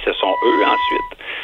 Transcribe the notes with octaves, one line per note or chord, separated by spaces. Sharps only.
B5